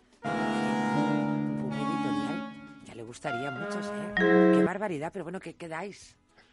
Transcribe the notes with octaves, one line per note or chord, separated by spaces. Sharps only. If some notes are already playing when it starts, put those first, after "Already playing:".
D2 E3 G#3 B3 A#4 F5
D3 D4
C#4
F5
G#3
F#3 E4 G#4 C5